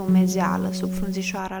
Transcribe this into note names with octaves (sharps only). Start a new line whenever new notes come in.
F#3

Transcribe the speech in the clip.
umezeală sub frunzișoara